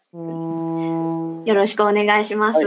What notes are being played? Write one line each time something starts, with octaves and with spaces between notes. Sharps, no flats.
E3